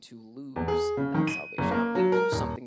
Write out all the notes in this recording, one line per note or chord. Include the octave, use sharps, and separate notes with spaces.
E2
G#4
C#3
D#3
D#7
F#1
A#3
F#3
A#4
D#1